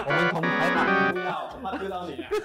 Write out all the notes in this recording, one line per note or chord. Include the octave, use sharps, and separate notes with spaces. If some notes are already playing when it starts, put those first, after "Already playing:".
F4 B4 C#5 D5 F#5
B3 C#4 G#4 D5 A#5
G#3 B3 C4 E4 F#4
F#3 G3 C#4 G4 D5 D#5
F#4 D5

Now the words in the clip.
我 们同台嘛，不要，怕丢到你，